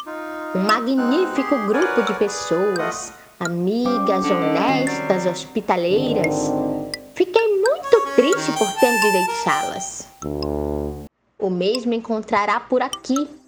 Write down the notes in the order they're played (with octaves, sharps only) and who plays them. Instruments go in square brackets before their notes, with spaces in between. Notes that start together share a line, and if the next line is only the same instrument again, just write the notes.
[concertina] D#4 F4
G#3 B3 C4 D#4 F#6
G4 G#4 C6
A#4 B4 C#5 D5 F#5 G#5
G#4 B4 D5
A3 F4 D#5 F#5 D#6
[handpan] G3 C5 F5 [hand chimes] C#4 G5 D6
[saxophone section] D3 [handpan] D4
[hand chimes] C#4 D#5
[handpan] D#3 C4 F#4 [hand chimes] C7
[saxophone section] F#3 G3 D4
[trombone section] G#1 D3 D#3 C4 D4
[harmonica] C#5
C#4
D#3
G5
A5
A#4
G5
[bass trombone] D2